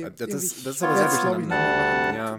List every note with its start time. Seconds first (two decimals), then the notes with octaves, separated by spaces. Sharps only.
0.82 B3 F4 C#5
1.51 D2 G3 F#5 A5